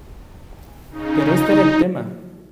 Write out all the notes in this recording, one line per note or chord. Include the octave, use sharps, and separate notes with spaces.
C#3 D#4
D#4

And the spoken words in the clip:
Pero este era el tema